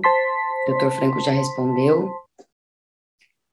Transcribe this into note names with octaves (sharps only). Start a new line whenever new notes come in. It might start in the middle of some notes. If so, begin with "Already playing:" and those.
C5 A5 C6 B6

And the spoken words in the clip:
O doutor Franco já respondeu.